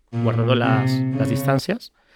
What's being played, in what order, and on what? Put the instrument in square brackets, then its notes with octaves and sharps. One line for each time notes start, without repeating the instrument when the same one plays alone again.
[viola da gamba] A#2
C3
C#3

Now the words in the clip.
guardando las, las distancias,